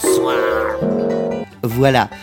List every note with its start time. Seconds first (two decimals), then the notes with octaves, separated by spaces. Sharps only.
0.04 D#2 E4 F#4
0.35 C5
0.81 F#2 E3 G#3 A#3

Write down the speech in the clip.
soir. Voilà,